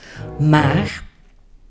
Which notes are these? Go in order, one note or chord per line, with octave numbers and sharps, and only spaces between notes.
B1 B2 D#3
F#1 C2 G#2 D3 D#3 C4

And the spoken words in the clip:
Maar